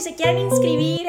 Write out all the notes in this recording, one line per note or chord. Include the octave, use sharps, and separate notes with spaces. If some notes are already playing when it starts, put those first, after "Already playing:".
B2 B4
B3 C5
D3